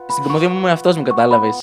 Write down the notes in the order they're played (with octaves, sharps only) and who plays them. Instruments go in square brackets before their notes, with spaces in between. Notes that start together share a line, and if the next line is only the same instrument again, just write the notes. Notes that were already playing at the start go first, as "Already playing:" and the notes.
Already playing: [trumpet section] F4 B4 F#5
[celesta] B5
C#6
[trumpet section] B3 F4 B4 F#5 [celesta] C#6
[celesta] B5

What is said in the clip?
Στην κομμωδία μου είμαι αυτός, μου κατάλαβες.